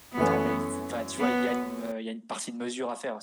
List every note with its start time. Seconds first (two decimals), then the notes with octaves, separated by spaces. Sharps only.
0.17 F#2 E3 A3 B3 C#4
1.20 B3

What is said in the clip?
Non, mais tu vois, il y a une, il y a une partie de mesure à faire.